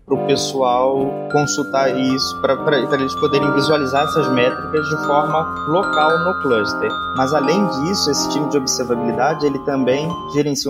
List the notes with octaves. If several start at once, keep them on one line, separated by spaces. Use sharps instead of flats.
D3 G3 B3 F4
G2
D3 G3 B3 F4
G2 F6
D3 G3 B3 F4
F2 D6
D3 G3 B3 D#4
F2 D6
D6
D3 G3 B3 D#4
F6
F2 G6
D#6
D3 G3 B3 D#4
G6
F2 G6
F6
D3 G3 B3 D#4
D#6
F2 C6
D#6
C3 F3 C4 D#4
F6
D#6
F6
F2 G6
C3 F3 C4 D#4 F6
F2 D#6
D6
C3 F3 C4 D#4
G#5
F2
C3 F3 C4 D#4
D#2
D3 G#3 D4 F4
D#2 C6
D3 G#3 D4 F4
D#2 C6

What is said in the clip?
para o pessoal consultar isso, para eles poderem visualizar essas métricas de forma local no cluster. Mas além disso, esse time de observabilidade ele também gerencia